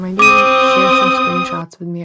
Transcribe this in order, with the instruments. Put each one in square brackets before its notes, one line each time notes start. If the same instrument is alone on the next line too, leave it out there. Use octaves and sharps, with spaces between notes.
[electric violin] C4 D#6 [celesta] D6 D#7